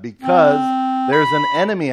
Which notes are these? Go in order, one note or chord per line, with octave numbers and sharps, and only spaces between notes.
C4
B5